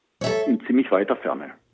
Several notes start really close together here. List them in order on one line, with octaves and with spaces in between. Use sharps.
C#5 E5 A4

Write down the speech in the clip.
in ziemlich weiter Ferne.